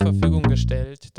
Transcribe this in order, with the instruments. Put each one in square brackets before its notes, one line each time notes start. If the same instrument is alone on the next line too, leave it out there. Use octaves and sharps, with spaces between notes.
[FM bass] G2
E2
A#1